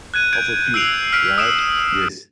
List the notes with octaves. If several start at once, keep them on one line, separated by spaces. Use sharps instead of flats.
F#6 G#6 D#7
G6 G#6 D7
E6 F#6 C7 D7 F7
F6 B6 D7
D#6 E6 D7 E7